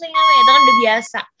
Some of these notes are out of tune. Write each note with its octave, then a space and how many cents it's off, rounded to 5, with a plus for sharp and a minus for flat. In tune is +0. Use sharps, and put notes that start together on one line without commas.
C#6 -25